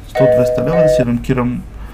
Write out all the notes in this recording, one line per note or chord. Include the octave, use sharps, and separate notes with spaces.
B4 D#5 F#5
B4 D#5 F#5